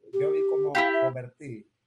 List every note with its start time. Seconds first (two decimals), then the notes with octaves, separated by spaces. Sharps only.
0.13 G4
0.75 E4 F4 G4 F5
0.93 E5